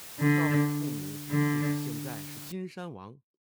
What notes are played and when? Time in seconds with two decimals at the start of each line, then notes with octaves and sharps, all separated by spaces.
0.20 D3
1.30 D3